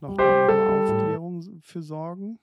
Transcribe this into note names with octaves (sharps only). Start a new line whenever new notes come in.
G3
G4 C5
G3
G3 A4
G3
A2